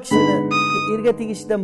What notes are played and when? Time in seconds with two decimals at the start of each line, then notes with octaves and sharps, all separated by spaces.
0.11 D3 G#3 B3 D#4 B5
0.51 D#6